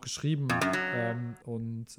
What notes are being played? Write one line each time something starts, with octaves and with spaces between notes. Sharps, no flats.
F2
F#2
F#3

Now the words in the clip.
geschrieben ähm, und